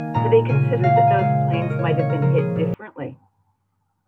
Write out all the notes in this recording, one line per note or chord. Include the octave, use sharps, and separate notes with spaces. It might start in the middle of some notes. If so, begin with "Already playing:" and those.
Already playing: D#3 A#3 G#5
A#2 G#3 A#5
C#3 A#3 G#5
C#3 A#3 F5
A#5
G#5
A#2 G#3 F5
C#3 G#3 C#5
D#5
A#4
C#5
D#3 A#3 D#5
C#5
A#4
C#3 F3 A#3 A#4
G#4
A#2